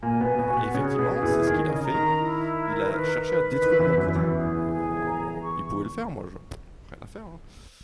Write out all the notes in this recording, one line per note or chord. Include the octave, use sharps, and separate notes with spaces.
A#2 A#3 G#5
B2 B3
B2 B3 F#4
B2 B3
C#3 C#4 G#4
B2 B3
G#4
E2 E3
D#3 D#5
C#3
A#5
D#3
E4
A#4
D#3 B4
B4
D#3 E4
E2 E3
F#2 F#3 C#4
E2 E3
G#4
G#4
A#5
C#6